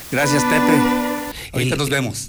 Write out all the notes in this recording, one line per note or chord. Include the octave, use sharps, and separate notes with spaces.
B3 D4 B4